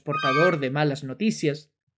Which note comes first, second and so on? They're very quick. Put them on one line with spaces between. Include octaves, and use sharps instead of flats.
D#6 G6 D6 C#7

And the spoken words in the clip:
portador de malas noticias,